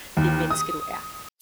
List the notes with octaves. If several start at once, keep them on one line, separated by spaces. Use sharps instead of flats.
D#2
D#6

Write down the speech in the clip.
det menneske, du er.